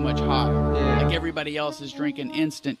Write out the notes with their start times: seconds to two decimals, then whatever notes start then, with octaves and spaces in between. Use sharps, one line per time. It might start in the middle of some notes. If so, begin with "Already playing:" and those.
Already playing: D2 D3
0.23 F#4
0.70 G#4
1.63 D#4
1.94 C#4
2.26 D#4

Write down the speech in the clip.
much higher. Yeah. Like everybody else is drinking instant